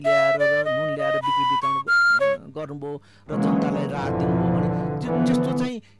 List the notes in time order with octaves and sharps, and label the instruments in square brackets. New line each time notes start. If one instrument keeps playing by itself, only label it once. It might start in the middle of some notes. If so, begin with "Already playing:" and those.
[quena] E5
D5
D#5
D#5
B5
C#6
F6
C#5
[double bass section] C#3 E3 F#3 G#3 A#3 C#4
G#1 F2 B2 D3 E3 F3
D3 E3 F3 B3